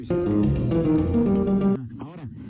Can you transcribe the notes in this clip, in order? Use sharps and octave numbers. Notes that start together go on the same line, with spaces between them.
F3
G#2
C#2
B1
E3
D#3
F2
A#3
G3
G3
G3